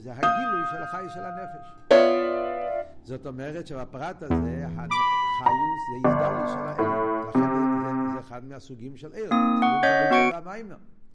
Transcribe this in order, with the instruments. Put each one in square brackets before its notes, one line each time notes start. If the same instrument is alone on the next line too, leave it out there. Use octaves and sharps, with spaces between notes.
[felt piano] F5 D#6 G6
[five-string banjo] B3 C#5 [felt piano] F4 D5 E5
[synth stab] E2
[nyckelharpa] B5 [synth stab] D6
[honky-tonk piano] A#5
G1
A2
C3
[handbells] A#3 C4 D#4 D#6
F#5 C#6
C#4 C#5 D#5 F#5 G6 B6
B3 F#4 F#5 C#6 C#7 D7